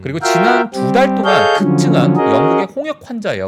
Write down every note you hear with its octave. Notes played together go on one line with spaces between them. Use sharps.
F4 F#4 A#4 E5 F5 G5
G3 C4 G4
G#4 A4 C#5 D#5 F5 G6
D3 F3 F#3 C#4
C#4 F#4 G#4 A#4 D#5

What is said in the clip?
그리고 지난 두 달 동안 급증한 영국의 홍역 환자예요.